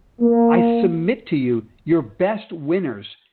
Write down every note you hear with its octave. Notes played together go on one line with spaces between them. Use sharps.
A#3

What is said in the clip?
I submit to you, your best winners